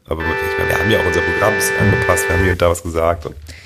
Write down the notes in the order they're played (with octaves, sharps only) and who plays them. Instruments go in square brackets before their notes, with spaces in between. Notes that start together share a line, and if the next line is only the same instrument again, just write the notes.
[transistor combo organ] G4 A4 B4 A5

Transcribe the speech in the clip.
Aber ich meine, wir haben ja auch unser Programm ein bisschen angepasst, wir haben hier und da was gesagt und